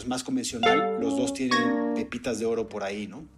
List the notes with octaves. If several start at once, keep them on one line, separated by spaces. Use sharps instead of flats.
G3 A4 F5
C#4
A#3 D4 C#6 G#6 A#6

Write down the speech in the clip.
es más convencional, los dos tienen pepitas de oro por ahí, ¿no?